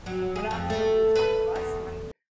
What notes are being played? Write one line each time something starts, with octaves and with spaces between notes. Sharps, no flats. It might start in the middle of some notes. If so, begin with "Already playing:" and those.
F#3
G#4
F2
A3
B4
E2